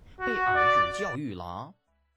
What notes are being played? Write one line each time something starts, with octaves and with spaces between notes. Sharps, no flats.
F#4
D5